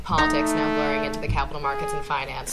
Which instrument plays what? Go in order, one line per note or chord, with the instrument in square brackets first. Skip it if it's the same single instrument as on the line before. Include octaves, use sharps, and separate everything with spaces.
[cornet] A3 [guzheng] D#4 A#5
[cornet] G#4